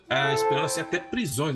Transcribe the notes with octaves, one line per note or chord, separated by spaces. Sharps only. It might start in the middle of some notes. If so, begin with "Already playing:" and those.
E4 F#5
A4 G5
C5 A5
E4 G5
E4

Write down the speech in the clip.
ah, esperando assim, até prisões